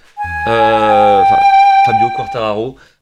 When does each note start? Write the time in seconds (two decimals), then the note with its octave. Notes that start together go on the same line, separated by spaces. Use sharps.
0.18 G#5
0.88 G5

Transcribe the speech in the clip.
Oui. Euh, Enfin, Fabio Quartararo.